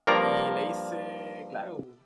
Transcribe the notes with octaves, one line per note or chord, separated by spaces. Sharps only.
G2 F3 A#3 A#4 D5 A#5